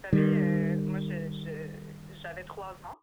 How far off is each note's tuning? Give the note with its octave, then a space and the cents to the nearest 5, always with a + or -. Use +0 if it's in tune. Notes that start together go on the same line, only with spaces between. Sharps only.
D#3 -30 G3 +0